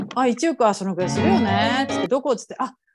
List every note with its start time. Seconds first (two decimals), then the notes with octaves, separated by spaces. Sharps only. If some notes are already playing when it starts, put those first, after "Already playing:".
1.00 D2 C#3 D4
1.15 F#2 G#3 A3 A4 E5 A#5
1.32 A#3 E5
1.47 G#2 D5 F5
1.61 C#4
1.89 C#4 D#4 G4 G#4 D#5 G5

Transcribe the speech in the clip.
あ、1億はそのぐらいするよね。つって、どこっつって、あ、